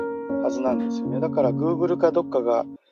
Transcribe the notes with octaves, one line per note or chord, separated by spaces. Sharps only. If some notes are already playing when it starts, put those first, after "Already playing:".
Already playing: C#4 A#4
C#4
A#3
C#3
C#3